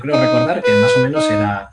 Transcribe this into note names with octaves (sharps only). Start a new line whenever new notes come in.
D#4
B4
D#4